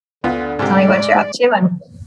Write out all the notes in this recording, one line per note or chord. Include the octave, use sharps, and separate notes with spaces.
D2 D3 B3 F4
G#2 C3 G#3 G4 D5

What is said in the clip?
Tell me what you're up to and